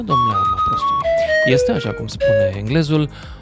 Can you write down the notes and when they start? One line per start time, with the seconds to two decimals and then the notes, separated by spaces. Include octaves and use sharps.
0.10 C#6
0.33 D#6
0.57 D#6
0.80 C#6
1.03 E5
1.27 D#5
1.50 B4
1.74 A#4
2.21 C#5